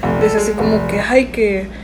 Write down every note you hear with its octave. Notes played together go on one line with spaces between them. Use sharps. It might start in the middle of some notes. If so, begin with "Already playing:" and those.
F1
A4
G#3
F1